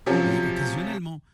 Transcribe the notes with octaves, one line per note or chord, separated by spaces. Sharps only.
C3 F3 F#3 C#4